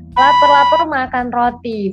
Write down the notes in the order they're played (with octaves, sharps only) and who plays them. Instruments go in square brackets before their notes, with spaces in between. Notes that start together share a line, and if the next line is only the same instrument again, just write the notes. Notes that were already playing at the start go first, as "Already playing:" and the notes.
[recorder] B5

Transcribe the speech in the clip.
Lapar-lapar makan roti.